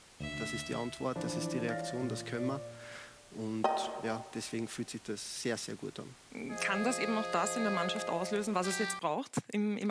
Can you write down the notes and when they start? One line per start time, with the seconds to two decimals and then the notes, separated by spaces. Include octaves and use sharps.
0.20 D2 E5
1.16 E3 F3 D4 D5
1.68 C#5 D5 F5 F6 A6 A#6
2.01 A#2
2.35 D5
3.64 D#5 G5
6.50 F3 G#4 D#5
8.64 F#3 G4